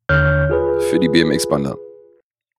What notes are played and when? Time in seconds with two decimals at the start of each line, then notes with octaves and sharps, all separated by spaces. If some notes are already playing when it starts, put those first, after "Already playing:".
0.09 D#2 D3 C#5 F6 G6
0.50 F4 G#4 B4